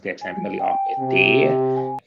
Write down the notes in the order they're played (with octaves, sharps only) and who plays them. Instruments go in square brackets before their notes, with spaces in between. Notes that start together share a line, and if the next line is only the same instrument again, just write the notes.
[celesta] G#5
G5
[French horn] C3
[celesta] G#5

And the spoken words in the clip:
till exempel i APT. Det